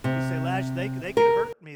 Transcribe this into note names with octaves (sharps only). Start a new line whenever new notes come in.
C3
A#4